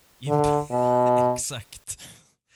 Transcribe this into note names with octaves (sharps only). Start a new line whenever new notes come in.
D3
B2